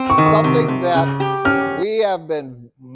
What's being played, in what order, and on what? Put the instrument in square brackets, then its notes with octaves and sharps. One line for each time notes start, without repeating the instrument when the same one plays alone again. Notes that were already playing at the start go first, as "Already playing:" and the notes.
Already playing: [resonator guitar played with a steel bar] C4
[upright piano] C#6
[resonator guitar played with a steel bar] D#3
[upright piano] C#6
[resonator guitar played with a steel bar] C3
C3
C#3
G4
[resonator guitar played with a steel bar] C#4 [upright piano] F6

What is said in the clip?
something that we have been